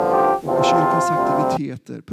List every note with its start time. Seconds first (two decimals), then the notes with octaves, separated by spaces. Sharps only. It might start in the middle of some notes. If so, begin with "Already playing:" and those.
Already playing: A1 G2 D3 F3
0.11 G4
0.45 E2 C3 F3 C4 F4
1.14 D2 C3 G3 C4